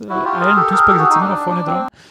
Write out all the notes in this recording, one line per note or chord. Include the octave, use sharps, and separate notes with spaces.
E4 F#4
F4 G4
G#4 A#4
G4 A4
G#4 A#4
G4 A4
F#4 G#4
D#4
D4
D4
C4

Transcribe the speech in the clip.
äh, eilen. Duisburg ist jetzt immer noch vorne dran